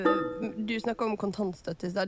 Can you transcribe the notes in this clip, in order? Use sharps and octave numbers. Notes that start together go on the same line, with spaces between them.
D#4 E4 B4 D#6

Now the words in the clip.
du snakker om kontantstøtte Da.